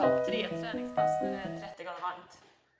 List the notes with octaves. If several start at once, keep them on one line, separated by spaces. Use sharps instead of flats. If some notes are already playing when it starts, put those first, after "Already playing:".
C3 B4 D#5
F#3 A3
E3
B3
D#3 D#5 F#5
G3 C4
E3